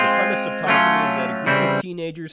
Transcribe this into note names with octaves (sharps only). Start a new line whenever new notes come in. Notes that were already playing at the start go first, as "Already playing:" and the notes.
Already playing: G#3 C4 F4
F#3 A3 C#4 F4
C#3 E3 G3 C4 E4